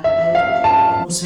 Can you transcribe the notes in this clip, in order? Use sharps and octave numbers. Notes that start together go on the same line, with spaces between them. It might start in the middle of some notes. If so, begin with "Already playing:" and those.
E5
F5
A5